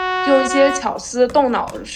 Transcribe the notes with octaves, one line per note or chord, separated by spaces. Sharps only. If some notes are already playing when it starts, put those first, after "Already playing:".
Already playing: F#4
F#4